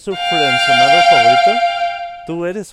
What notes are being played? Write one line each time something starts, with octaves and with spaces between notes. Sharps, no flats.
F5 G5